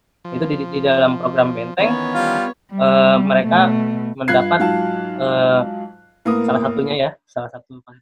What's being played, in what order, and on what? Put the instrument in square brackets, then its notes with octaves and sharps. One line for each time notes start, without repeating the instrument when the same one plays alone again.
[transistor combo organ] F3
[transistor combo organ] D#3 E3 C#4 [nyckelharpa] B3 C#5
[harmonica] G3 F4 F5
[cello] G3
B2 A3
[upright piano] G2 F4 F#6 G#6 C7
G#2 F#3 F4 F5 A5
A2 A#3 B3 A#4 D#6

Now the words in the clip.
Itu di, di dalam program benteng, e, mereka mendapat e, salah satunya ya, salah satu